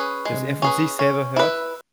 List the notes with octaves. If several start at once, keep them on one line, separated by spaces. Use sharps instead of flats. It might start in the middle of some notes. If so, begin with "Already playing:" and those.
Already playing: C#4 G#4 B4
G#3
C#4 G#4 B4
C#4
E4 B4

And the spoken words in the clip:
Dass Ähm, er von sich selber hört.